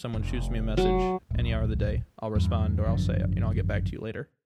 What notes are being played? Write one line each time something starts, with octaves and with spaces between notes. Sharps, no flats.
F1
F#3
D1 A#1
E2 G2
G#1 F#2 D3 F3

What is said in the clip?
Someone shoots me a message any hour of the day. I'll respond or I'll say, you know, I'll get back to you later.